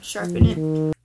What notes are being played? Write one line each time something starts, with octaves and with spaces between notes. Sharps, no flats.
F3
D#3